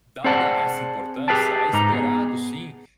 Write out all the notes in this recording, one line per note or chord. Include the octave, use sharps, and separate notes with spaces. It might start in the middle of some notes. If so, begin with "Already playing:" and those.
C4 G#4 C5 D5 F#5 A5
G4 G#4 B4 E5 G5 A5
G#2 D#4 G4 A#5
B3 G#4